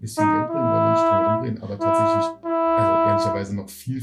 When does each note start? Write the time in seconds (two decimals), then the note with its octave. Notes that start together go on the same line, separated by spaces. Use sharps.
0.18 D#4
0.50 E4
1.81 E4
2.46 E4